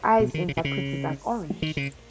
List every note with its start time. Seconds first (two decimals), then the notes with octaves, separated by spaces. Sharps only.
0.20 B2
0.34 D#3
0.48 C#3
0.57 B2
0.64 C#3
1.62 D#3
1.77 C#3